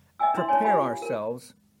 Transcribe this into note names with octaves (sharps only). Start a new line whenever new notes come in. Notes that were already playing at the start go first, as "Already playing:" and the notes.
D#5 E5 G5 G#5 E6
D4 E4 E5 C6
C#4 D#4 C#5 G#5
G4 F5 G#5 B5
F4
A#4